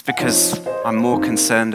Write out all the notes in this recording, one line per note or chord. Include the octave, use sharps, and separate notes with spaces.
F#5
C3 F3 C4 D#4 C#5 F5
C5 D#5
C#5
C5
C3 D#3 A#3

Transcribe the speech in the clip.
because I'm more concerned